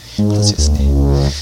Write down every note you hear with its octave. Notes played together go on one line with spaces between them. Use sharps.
G#2
D2
C#2